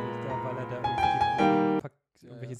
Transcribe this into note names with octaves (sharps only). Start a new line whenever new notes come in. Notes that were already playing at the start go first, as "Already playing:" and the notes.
Already playing: A#2 G#3 B3 A#5 B5
A#5
G#5
G5
G#5
G#5
D#3 G3 A#3 G5